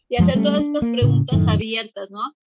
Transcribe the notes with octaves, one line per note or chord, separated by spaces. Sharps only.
F#2 F3 G#3
G3 A3 C#4
D4
A#3
A2 C#3
F#2 A2 D#3 A3